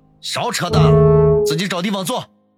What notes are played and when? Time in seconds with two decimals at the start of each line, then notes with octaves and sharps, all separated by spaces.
0.70 G1 D#2 D#3 A3 G#4